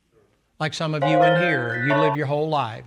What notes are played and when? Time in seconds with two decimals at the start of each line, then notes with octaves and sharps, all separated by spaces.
1.02 C5 C#5 F5 F#5 G#5 C6
1.19 E4 A#4 F6 A6 G7
1.36 G6
1.70 F#6 A6 B6
1.90 C#5 E5 A5 B5 C#6